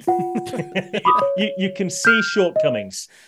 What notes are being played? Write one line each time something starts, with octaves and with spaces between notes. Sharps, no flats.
F4 F#5
B5 D6 D#6
C#5
F6 G6
D#5